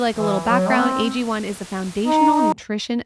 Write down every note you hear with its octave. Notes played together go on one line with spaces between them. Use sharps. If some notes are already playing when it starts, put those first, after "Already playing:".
E3
F#3
A3
C4
D#4
D#4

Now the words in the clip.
like a little background, AG1 is a foundational nutrition